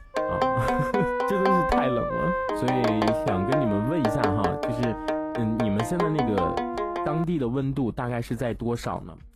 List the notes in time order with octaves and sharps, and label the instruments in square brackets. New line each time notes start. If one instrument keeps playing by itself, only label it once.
[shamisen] D#3 [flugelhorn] C5
[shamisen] C4
B3
[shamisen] B3 [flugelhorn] B4
[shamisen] C4
[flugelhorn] C5
[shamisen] C4
[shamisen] B3 [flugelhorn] D5
[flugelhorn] C5
[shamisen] G#3 [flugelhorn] D#4
[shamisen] G3
D#3
[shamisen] F3 [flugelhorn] D#4
[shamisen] F3
D#3
[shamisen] D3 [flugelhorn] F4
[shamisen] D#3
[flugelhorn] D#4
[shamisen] D#3 [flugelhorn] D4
[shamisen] D3
[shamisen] D3 [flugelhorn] D4
[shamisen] D#3
[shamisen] D#3 [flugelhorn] D#4
[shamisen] D#3
D#3
D#3
F3
G#3
B3
[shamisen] C4 [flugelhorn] F4
[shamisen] B3
G#3
F3